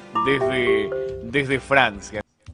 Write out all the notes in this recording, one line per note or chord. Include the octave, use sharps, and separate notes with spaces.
E4 B5 D6
G4 E5 G5
G4
C5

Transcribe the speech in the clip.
desde, desde Francia.